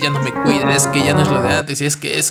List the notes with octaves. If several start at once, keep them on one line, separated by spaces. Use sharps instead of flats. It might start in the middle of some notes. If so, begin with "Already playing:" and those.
C5
A#4
C#4
G3
C#3
F4
G2
F#3
G3
G2